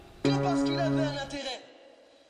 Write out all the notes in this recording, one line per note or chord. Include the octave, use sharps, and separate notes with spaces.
C#3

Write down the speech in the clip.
que parce qu'il avait un intérêt.